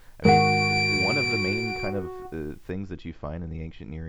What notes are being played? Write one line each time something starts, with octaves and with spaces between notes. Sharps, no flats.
G#2 D#3 G#3 F#4 A#4 F#5 D7